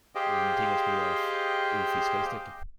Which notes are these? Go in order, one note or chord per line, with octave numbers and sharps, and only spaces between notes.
G4 G#4 C5 D#5 F5 G5